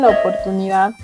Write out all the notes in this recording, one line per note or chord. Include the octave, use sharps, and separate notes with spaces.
C#5 D#5 E5